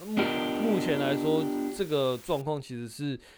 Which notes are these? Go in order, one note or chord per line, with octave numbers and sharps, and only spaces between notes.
B3 D4 F4 G4 A#4 D#5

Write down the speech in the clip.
目目前来说，这个状况其实是